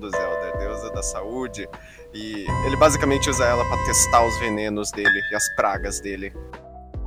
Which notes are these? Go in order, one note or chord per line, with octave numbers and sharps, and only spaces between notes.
B4 D5 E5 C6 A6
B1 F2 B2 C5 B5
G#6 A6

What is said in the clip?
do Zelda, deusa da saúde. E ele basicamente usa ela para testar os venenos dele e as pragas dele.